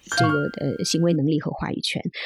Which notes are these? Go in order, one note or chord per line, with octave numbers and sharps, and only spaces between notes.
G6
F5
C#6
F6